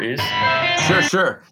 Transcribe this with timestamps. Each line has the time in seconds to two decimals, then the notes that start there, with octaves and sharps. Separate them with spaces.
0.19 G#2 B5
0.43 C5 E5
0.62 F4
0.80 G2 D#3
0.93 D4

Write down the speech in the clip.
is? Sure, sure.